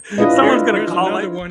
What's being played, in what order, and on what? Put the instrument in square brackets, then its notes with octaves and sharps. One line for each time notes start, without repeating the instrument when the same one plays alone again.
[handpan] D4 E4 F4 B4 D#5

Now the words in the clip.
someone's going to here's call another it, one.